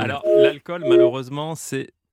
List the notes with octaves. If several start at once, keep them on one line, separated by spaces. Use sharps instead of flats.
F4 G#4 D#5
F4 G#4 D#5